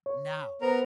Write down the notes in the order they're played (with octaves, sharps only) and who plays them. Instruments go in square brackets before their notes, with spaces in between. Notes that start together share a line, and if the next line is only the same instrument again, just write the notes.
[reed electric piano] C#5
[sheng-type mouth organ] B3 A#4 A#5 [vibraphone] C5